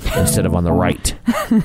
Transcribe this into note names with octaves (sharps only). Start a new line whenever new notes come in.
C#3 E3 A3
B2 A3 C#4